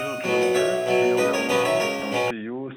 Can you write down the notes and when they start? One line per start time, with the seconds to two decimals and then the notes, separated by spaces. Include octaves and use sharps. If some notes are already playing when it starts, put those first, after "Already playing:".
Already playing: D#5 F#5
0.24 B2 F#3
0.42 F#5
0.54 B1 C#5 E5
0.86 B2 F#3
1.17 C#2 B4 D#5
1.34 A#4 C#5
1.49 B2 F#3 C#4 B4 D#5
1.65 C#5 E5
1.80 C#2 A#4 C#5
2.12 B2 F#3 C#4